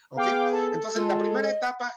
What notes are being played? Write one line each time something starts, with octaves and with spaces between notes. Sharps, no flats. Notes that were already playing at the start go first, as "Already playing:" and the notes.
B3 G#4 F5 G5 D6
A4
G#3 F4
D#5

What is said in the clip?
¿Ok? Entonces, la primera etapa